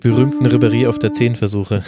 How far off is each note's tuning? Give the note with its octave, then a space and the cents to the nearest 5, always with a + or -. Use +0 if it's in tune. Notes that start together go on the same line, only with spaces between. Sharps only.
D4 +15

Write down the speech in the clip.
berühmten Ribéry auf der 10 Versuche.